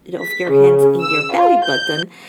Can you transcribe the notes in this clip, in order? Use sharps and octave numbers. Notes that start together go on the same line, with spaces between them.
B6
C#3
E6
F4
G6